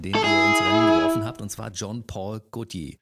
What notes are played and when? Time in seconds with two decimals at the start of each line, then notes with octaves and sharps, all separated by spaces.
0.15 A4
0.24 E4 G#4
0.69 E4